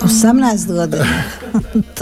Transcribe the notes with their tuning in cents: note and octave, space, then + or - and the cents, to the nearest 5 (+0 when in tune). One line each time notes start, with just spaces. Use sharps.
A3 +15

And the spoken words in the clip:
18 godina.